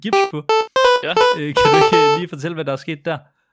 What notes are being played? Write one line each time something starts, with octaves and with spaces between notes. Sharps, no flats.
G4
A4
C5
B4
A4
B4
B4
A4
G4
A4
A4